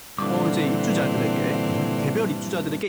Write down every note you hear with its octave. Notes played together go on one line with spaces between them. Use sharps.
G2 A#2 D3 E3 C4 D6